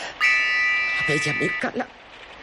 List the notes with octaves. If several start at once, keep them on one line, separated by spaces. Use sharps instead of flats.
D#6 A6 B6 C#7 D7 E7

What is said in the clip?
La bella Mircala.